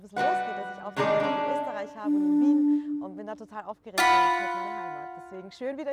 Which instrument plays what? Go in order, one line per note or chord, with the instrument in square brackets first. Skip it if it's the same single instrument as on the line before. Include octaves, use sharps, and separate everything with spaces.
[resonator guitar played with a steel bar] G3 F#4 B4 F#5
A2 D#3 G#3 D#4 G#4 D5
C#4 D4
[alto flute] D4
[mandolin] F4 F#5 B5